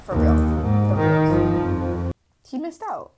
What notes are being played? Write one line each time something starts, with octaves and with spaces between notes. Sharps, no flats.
D#2
G#2
D#3
G1 F3
F2